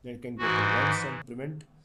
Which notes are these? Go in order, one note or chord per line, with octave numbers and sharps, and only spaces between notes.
G#2 E3 F#4